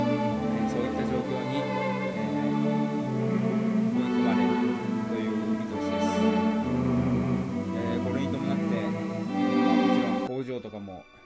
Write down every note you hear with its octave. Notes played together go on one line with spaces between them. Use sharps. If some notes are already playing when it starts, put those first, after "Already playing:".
Already playing: B2 A3 D4 A4 D5
E2 D3 A3 C4
C3 G3 D4 A4 C5
D3 F#3 A3 D4 A4
C3 F#3 A3
A2 G3 B3 F#4 A4
B2 A3 E4
F#2 F#3 A3 D4 A4
E2 C3 F#3
G2 F#3 B3 E4
A2 E3 G3
G3 B3 D4 G4 C5